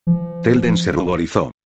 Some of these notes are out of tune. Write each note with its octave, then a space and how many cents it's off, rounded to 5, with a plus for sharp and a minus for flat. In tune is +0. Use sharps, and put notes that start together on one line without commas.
F3 -35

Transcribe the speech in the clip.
Telden se ruborizó.